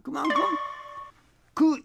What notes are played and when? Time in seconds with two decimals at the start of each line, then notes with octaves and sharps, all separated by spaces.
0.25 C6
0.30 D5
0.36 C#6